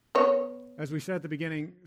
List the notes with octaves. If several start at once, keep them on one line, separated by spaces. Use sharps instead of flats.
B3 C#5